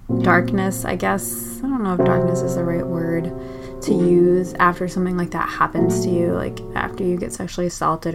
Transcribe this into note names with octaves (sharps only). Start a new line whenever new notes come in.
A#2 F#3 C4
C3 F#3 C4
D#3 F#3 C4 F#4 A4
A#2 F#3 A3